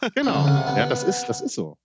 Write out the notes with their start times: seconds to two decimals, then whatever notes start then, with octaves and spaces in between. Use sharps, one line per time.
0.23 C#4
0.34 D3
0.45 C#3
0.56 C3
0.67 B3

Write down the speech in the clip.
genau. Ja, das ist, das ist so.